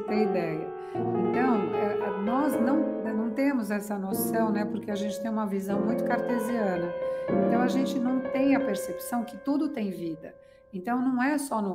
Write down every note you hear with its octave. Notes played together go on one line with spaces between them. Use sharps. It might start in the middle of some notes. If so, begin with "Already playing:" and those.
Already playing: G#4 A4
F#4
G4
A#2 F3 A#3 F#4
G#4
G#4
A4
G#4
G#4
B4
C5
A3 C4 D#4 C#5
B4
A2 F3 A#3
C#5
F3 A3 C4 D5
C#5
C5
B4
C5
C5
C5
E3 G3 A#3 D4 F4 C#5
D5
C#5
C5
C#5
C5
C5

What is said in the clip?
ter ideia. Então, é, é, nós não, né, não temos essa noção, né, porque a gente tem uma visão muito cartesiana. Então, a gente não tem a percepção que tudo tem vida. Então, não é só no